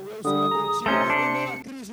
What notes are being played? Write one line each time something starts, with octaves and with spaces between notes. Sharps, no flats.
D3 G3 D#6
G#4 A#5
C3 A3 C#4 D#4 C6 G6 C#7
D4